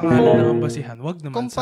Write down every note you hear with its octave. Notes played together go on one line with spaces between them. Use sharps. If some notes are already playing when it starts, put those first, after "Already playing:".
E3
B2
A#3
G#3
A#2